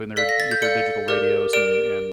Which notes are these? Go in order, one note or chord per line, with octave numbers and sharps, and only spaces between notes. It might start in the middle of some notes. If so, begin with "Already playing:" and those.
A4 D5 F5 B6
A#6
A6
G6
A4 D5 F5 C#7
G4 A#4 D5
G4 A#4 D5 D7